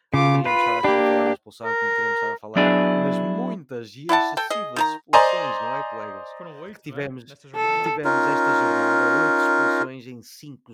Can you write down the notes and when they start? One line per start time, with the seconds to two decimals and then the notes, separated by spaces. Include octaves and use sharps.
0.14 C#3 F4 D6
0.46 F4 B4 B5
0.84 A#3 D4 G4
1.63 A#4
2.56 F#3 B3 D4 E4 G#4
4.09 E4 D5 F#5 A5
4.37 A4 G5
4.50 G#4 D#5
4.76 D#3 G#4 A#5
5.13 C5 D5 D#5 G#5 A#5 C6
7.55 A4
8.05 C#4 D#4 F4 A#4